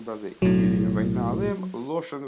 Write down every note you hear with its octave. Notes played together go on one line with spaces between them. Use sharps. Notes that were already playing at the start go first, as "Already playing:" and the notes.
B1 A2 F#3